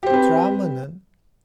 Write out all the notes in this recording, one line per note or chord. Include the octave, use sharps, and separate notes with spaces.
C4 G4 B4 C5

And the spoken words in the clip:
travmanın